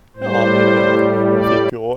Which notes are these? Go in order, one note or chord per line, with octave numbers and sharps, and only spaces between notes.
A2 G3 C5
D5